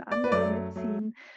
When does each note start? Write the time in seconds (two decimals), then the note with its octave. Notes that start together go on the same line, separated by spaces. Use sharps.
0.12 D5
0.24 B4
0.32 F#2 F#3 A3 D5
0.76 F#3 A3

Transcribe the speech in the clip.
andere mitziehen.